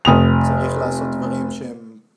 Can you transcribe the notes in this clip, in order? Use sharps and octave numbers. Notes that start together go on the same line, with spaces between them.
F1 D#6 F7